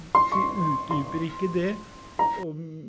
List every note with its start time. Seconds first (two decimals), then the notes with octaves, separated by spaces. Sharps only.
0.15 C6
0.32 C#6
0.91 C6
2.19 A#5